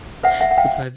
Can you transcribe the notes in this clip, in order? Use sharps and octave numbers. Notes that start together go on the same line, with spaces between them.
C5 E5 F#5
E5 F#5
F#5
C5 F5 G5